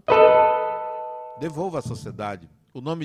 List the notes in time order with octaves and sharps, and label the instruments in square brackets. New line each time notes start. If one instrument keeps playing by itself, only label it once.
[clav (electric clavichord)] A4 B4 D#5